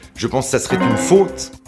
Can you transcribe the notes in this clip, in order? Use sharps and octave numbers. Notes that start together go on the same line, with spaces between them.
F#3
C4
E3